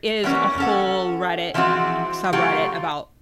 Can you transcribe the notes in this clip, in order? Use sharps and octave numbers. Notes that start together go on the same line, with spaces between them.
E3 F#3 G3 A#3 B3 C#4
C#4 A4 F#5
E3 F3 G#3 C4 F#4
F#3 A3 F4 G4